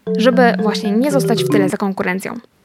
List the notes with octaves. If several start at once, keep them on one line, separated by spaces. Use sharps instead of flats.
F#3 A4
F#3
G3 A4
G3
E3 G4
G4
C#3 F#4
D4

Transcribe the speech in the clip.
żeby właśnie nie zostać w tyle za konkurencją.